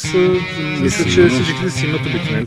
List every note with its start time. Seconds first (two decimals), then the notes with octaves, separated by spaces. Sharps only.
0.05 D#3
0.34 F#3
0.91 G#3
1.05 A#2
1.19 C3
1.76 C3
2.05 D#3
2.15 F3
2.24 D#3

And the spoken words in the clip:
са. Мисля, че всичките си имат обикновено